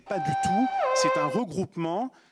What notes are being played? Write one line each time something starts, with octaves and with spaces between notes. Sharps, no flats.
G5
C5